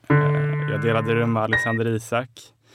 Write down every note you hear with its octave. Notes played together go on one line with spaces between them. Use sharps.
D3
A#6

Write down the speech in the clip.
Eh, jag delade rum med Alexander Isak.